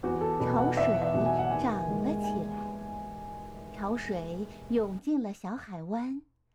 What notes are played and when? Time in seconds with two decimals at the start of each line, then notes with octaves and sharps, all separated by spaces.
0.03 E2 F#4
0.21 A4
0.39 B2 F#3 B4
0.58 F#5
0.76 E2 E5
1.02 E5
1.14 B2 F#3
1.26 G#5
1.39 F#5
1.50 D#2 G#5
1.88 D#3 G#3
2.24 D#2 G#5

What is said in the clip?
潮水涨了起来，潮水涌进了小海湾，